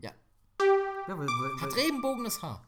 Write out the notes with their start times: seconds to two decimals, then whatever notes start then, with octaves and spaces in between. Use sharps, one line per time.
0.60 G4
1.28 D6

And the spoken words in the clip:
Ja, Ja, weil, weil, hat weil, regenbogenes Haar.